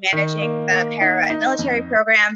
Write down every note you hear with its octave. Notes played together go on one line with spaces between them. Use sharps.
D#3
A#3
A#3
D#4
D#4
F2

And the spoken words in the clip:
managing the para and military program.